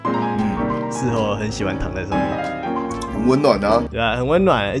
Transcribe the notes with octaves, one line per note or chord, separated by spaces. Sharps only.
A#2 G#3 C4 C6
A#5
G#5
G5
C3 D#3 G3 A#3 C#6
C6
A#5
G#5
C#3 G3 A#3 C#4 A#5
D#3 G3 C#4
D#3 G3 C4 G#5
D#5
F5
F3 A#3 C#4 G5
C6
C#6
C6
C3 D#3 G#3 C#4
D#3 G3 A#3 C#4